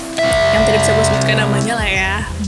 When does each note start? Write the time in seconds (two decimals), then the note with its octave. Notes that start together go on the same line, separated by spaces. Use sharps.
0.19 C2 E5